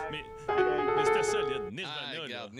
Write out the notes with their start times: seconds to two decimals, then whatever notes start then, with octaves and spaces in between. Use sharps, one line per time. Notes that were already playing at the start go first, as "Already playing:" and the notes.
Already playing: A4
0.49 G#4
0.58 F#4
0.78 G#4
0.88 A4
0.97 G#4
1.06 A4
1.28 G#4